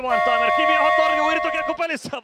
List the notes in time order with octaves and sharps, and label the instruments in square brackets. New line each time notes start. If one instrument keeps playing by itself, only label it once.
[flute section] D#5 F5 C#6